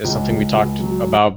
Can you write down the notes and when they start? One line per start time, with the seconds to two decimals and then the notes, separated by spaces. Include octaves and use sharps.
0.04 C#2
0.30 C#2
0.55 C#2
0.79 F#3